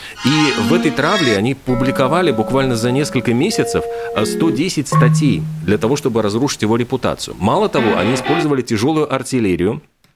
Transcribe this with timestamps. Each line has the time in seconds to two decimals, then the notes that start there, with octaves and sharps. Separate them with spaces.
0.13 G#5 A#5 C6 D#6 F6 F#6
0.49 A#3
0.97 E5 C#6 G#6 A#6
1.69 F#3 G#3 C#5 B5 E6
3.50 A#4 F5
4.16 F#3 A3 F4 G#4
4.92 D#3 C#6
7.78 A3 A#3
7.98 B2 C4
8.26 F4 G4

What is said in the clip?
И в этой травле они публиковали буквально за несколько месяцев э, 110 статей для того, чтобы разрушить его репутацию. Мало того, они использовали тяжелую артиллерию,